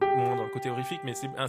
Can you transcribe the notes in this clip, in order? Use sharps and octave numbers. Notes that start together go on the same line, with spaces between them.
G4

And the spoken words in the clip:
moins dans le côté horrifique, mais c'est un,